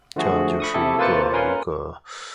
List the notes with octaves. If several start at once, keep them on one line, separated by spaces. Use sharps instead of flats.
D3 F3 A3 F#4 G#4
B5 C#6 D#6
C3 E4 G4 A4
A#3 F4 B4 C5 A6 C#7
C#4 A#4 B4 G#5 C6